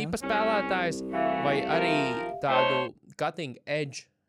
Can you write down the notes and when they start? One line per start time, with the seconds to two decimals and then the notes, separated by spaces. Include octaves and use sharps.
0.23 C2 C#4
1.13 E3 A3 F#4 G4 E5 F5
1.72 F3 C4 A#4
2.49 A3 D#4 F4 C5 C#5 A5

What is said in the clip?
tipa spēlētājs, vai arī tādu cutting edge